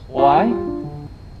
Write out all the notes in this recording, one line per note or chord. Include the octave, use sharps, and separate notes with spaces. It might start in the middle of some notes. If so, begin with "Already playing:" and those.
F4
G3
F4
D4
D3